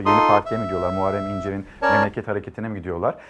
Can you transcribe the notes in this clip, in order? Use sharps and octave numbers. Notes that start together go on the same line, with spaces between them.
D#4 F4 A4 C6 D#6
E5
C#4 A#4 C#5 D5 A5